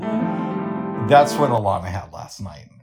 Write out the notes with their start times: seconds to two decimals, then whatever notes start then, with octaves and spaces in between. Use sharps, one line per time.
0.02 A2 A3
0.13 D#3
0.20 F3 C4
0.27 G3
0.38 C4
0.51 G3
0.57 A2
0.76 G3 C4
0.94 A2
1.08 A2 A#3
1.22 A3
1.30 A2 G3